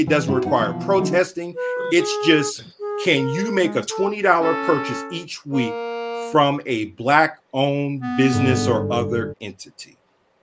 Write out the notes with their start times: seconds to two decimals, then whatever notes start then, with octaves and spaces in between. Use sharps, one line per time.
0.07 E3
0.27 C4 E4 F#4 G4
0.45 D#4 E5 F#5
0.59 B2 E3 F3 A#3
0.97 D3 E3 F#3 A#3 C#4 D#4
1.55 B4
1.97 G#4
2.80 G#4
3.14 A#4
3.62 G#3
3.89 A4
4.39 C#4 A4
5.53 A#3
8.01 B3
8.33 G1 G#2